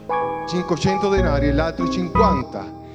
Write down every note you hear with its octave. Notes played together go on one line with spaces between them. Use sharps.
B4 G#5 C#6 D6 G#6
G#5 D6
A#1 A#2 C#5 G#6
C4 C#6
C2 G2 F#3 B4 B5 D#6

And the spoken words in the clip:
500 denari e l'altro 50.